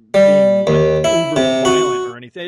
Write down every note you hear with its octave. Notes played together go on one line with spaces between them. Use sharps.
G3
D#2
E4
C3
F#4